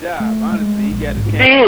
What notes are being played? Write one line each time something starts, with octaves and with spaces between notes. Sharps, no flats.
A3
G#3
A#1
G#2